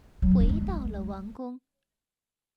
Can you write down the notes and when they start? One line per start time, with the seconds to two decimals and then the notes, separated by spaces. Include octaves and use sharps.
0.22 F#3
0.31 E3
0.40 D4
0.49 G#3